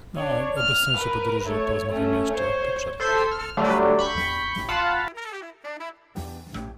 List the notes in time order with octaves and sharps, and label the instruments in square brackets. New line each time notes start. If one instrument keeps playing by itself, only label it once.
[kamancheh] D4 C#5
F6
A#4 B4
A3 C#5
A3 C#4
C5 C#5
[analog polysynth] A4 C5 G#6 B6 C7
F6
D3 F#3 G3 A3 D4
B5 C#6 G6
F4 F5 F#5 A5 B5